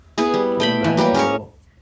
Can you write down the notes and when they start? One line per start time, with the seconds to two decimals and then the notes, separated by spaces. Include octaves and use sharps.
0.18 B3 E4 G#4
0.34 G3
0.60 A3 G5 B5
0.84 E3
0.97 F#3 G3 A#3 G4
1.15 C#4 G#4 A#4 C#5